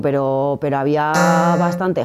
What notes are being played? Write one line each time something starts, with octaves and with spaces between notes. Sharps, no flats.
F3 C#4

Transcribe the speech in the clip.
pero, pero había bastante